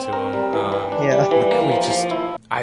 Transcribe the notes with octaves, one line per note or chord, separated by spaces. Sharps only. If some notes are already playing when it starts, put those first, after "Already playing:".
Already playing: C4
A#4
G3
E3
E3
D4
G3
E3
A#3
F3
F3
E4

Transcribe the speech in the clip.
to him. Um, Yeah. we we just. I